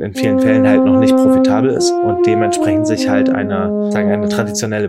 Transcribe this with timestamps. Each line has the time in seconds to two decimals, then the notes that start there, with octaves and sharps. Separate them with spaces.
0.17 C4
1.76 F4
2.16 F4
2.56 D#4
2.96 C4
3.36 G#3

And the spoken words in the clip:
in vielen Fällen halt noch nicht profitabel ist und dementsprechend sich halt eine, sagen eine traditionelle